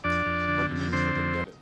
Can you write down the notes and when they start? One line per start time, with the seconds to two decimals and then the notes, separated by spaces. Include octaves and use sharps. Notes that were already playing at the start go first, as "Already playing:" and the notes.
0.04 F2 D4 D5
0.26 F2
0.48 D3
0.71 F2
0.92 D3 C4 C5
1.15 F2